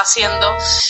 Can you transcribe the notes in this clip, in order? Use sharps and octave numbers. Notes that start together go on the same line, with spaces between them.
D#1 D#2 A#4 E5